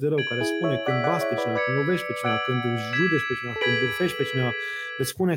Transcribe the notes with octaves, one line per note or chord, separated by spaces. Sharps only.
G#6 D7 F#7
E4 G#4
C#5 E5
D5 F#5 E6 B6 F#7
D5 F#5
C#5 E5
B4 D5
B4 D5 D6 G#6 C#7
D5 F#5 E6 G#6 D7 F#7
G#6 B6 E7
A4
G#4 B4 G#6 B6 D7 F#7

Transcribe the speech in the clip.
de rău, care spune când bați pe cineva, când lovești pe cineva, când judești pe cineva, când bârfești pe cineva, îți spune